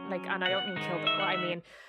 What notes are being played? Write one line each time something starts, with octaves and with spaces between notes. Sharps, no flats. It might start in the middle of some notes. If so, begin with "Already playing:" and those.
Already playing: F#3 C#4
F#5
D#3 G#3 D#4
E5
F#5
E5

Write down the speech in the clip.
Like, and I don't mean kill them. I mean,